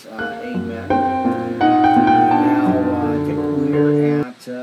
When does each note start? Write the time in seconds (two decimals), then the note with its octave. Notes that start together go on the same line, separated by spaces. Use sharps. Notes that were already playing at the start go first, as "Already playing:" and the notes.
0.19 A#3 F#6
0.54 F#2
0.90 C4 G5
1.25 A#2
1.61 D#4 F#5
1.84 G5
1.96 A#2
2.07 G5
2.31 D4 A5
2.66 F#2
3.02 D3
3.38 D3
3.73 D3